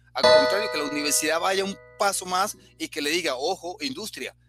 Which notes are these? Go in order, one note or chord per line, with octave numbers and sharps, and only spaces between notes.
B4 D#5 A5